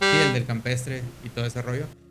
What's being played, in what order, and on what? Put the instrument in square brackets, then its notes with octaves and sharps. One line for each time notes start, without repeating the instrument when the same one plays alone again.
[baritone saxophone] G3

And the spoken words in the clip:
Sí, el del campestre y todo ese rollo.